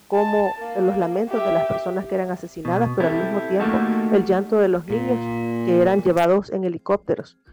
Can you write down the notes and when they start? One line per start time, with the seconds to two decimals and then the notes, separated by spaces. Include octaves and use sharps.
0.14 A5
0.59 A#3
1.29 G4 E5
2.65 B2
3.00 C4 E4 G4 A4
3.60 A3 A#3 D#4 F#4 G4 A4
4.90 A#2